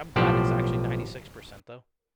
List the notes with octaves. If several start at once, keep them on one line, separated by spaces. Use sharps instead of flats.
B1 A2 F3 G4 C5 F#5